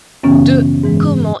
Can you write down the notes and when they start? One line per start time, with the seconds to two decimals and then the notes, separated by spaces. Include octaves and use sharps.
0.23 F#2 C#3 E3 B3 C#4
0.83 G#2 E3 G#3